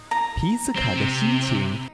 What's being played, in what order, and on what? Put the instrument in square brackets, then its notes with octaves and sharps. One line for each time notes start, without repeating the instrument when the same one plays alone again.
[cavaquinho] A#5
[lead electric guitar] C4
C3